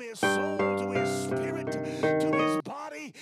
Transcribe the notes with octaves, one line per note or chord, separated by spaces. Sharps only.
G2 G5
G2 F5
C3 F5
C3
D#3
D#3
C#5
D#5